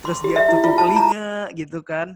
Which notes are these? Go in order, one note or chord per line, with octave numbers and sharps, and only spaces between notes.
C6
G4
E5
E4
F4
A5
A#5